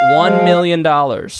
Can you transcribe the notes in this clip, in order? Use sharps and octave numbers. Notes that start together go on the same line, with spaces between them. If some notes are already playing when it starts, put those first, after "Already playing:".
Already playing: F5
F3 G#3